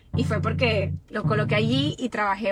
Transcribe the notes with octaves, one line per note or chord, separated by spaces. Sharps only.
F#2 D3 F3
G2 A#2 D3 D#3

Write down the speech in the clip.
y fue porque lo coloqué allí y trabajé